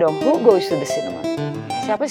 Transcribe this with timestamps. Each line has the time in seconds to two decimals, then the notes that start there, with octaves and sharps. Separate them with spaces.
0.08 G4
0.21 D#4
0.34 F3
0.51 G4
0.71 C5
0.90 E5
1.10 A#2
1.24 E4
1.37 D3
1.54 A2
1.70 G5
1.83 C4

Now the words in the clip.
dong who goes to the cinema siapa